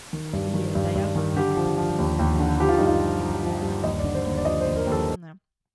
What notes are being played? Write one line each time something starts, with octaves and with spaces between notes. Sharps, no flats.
D#3
G2
D#3
G2
G2
D#3
D3 G4
F3
F3
D#2
D#2
D3
F3 G4
F4
G2 D#4
F4
F3
F3
F3
G2
D#2 D#5
D5
D3
C5
D#2 D5
D5
F3 D#5
C5
D#2
A#4
D#2
A4